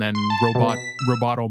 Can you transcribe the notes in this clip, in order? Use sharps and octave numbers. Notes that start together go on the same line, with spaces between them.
C6
A5
B2
B6
E6